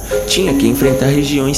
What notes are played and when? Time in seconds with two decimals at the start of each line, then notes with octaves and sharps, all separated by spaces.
0.11 G#4 C5
0.48 C#4
0.83 G#4 C5